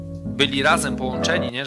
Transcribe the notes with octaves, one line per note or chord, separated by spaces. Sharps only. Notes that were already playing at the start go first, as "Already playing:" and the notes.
Already playing: G#1 F#2 E3 C#4 C#5
A1 G#2 G#3 B3
D2 D3 G#3 B3
F#2 E3 G#3 B3 E5
D5
C#5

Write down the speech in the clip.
byli razem połączeni, nie?